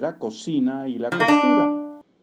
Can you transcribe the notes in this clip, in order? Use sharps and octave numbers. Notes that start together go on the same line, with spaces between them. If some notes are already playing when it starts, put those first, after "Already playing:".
F3
A#3
D4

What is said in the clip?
la cocina y la costura,